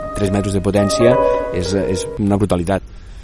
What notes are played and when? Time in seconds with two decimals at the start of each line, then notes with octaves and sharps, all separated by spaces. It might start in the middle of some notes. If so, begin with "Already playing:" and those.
Already playing: D#5
0.78 D#5
0.89 D#5
1.00 C#5
1.11 B4
1.65 A#4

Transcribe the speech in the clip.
3 metres de potència és, és una brutalitat.